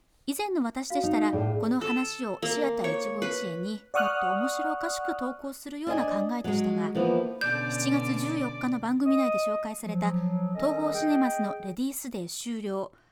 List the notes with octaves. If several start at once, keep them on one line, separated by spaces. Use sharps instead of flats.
F#4 F5
D#4
A2 G#4 D5 G5
A4
A#3
C#5
B4
D5 F#5 C#6 D#6 F6 F#6
D4 D5 D#5 G#5
F#3 G#3
E3 F3 A#3 B3
B2 D3 C#4 D5 G6
D#5 D#6
F3 F#3
D#3 G3 C#4 A4 D#5
G#4 D#5 G5